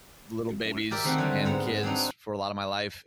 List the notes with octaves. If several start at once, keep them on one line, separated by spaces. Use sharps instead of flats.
G4 A#4 D5 E5
D#3 A3 C4 F#4
D3 F#3 G3
G#2 B3 A#5
F#3 C4 D4 D#4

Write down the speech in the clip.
little Good babies point. and kids for a lot of my life.